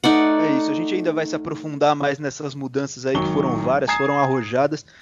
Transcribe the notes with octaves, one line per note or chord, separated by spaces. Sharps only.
A3 D#4 D5 F#5
G#1 D#3 F#3 C#6 G7
G#5 A#5 D#6 G#6 C7 E7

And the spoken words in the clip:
É isso, a gente ainda vai se aprofundar mais nessas mudanças aí que foram várias, foram arrojadas,